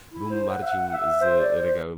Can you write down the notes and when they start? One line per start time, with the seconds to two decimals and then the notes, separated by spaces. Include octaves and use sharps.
0.12 E4
0.30 C5
0.49 F#5
0.62 E5
0.66 F#5
0.88 F#5
0.93 E5
1.21 C5
1.39 D5
1.57 C5